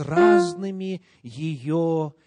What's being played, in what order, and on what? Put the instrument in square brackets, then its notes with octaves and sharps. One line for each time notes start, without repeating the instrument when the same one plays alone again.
[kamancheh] F4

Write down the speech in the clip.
разными ее